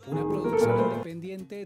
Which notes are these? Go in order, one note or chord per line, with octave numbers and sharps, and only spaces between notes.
D#3 G#4
G3
A#3 A#4
A4
A#2 A#4
B4
A3 C5